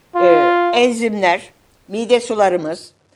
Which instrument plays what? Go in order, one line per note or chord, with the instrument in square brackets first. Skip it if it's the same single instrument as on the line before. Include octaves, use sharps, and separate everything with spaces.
[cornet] F4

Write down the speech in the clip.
e, enzimler, mide sularımız,